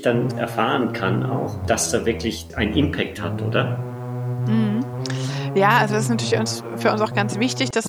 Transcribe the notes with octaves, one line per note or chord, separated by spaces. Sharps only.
C3
A#2
A#2
B2
C3
C#3
G#2
F#2
E2
E2
F2
G#2
A2
A#2
C3
B2
B2
B2
B2
C3
C#3
C3
B2
A#2
A2
A#2
B2